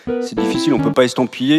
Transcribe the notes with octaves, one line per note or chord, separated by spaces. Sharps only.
B3 A#4 B4
G3 A#3 B3 E4 A4 A5
C4 E4
D#3 C#4 D4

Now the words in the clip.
difficile. On ne peut pas estampiller.